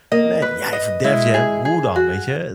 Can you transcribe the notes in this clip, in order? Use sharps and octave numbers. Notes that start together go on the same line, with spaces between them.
A#3 D#5
B4
D#5
G#3 E4
G#4
G#4
F#4